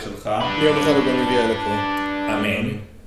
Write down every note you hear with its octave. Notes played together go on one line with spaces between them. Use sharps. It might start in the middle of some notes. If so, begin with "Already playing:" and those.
D4 B4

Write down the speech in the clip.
שלך. יום אחד הוא גם יגיע לפה. אמן.